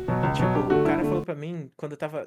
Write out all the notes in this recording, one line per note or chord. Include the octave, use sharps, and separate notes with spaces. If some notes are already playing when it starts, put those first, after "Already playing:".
Already playing: F#4
B2 F#3
C#2
B2 F#3
G2 G4
D3 A3 F#4
G2 E4
D3 A3